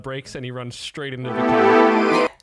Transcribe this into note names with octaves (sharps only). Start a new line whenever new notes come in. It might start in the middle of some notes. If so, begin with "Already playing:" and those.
A3 B3 E4 G4 A4
D#4 B4 C6 D6 D7 D#7